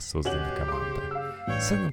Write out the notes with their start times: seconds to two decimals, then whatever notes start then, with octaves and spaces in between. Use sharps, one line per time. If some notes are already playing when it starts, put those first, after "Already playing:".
0.25 F#2 B2 C#4 F#4 G4 F#7
0.68 C#3 C6 D6
1.11 F5 E6
1.47 A1 G2 C#5 G5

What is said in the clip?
создана команда. Цены,